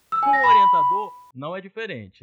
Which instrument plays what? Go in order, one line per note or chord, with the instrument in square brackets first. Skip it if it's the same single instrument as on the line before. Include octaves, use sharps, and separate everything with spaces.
[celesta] E6
G#5
A#6
B5